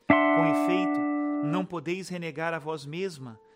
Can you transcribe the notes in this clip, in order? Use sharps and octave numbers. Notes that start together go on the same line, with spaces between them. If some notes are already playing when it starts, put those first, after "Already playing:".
D4 E5 F#5 C6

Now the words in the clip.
Com efeito, não podeis renegar a vós mesma,